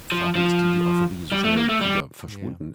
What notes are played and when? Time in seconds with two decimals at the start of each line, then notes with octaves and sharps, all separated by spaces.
0.12 F3
0.35 F3
1.32 G3
1.45 A3
1.57 A#3
1.69 A3
1.81 G3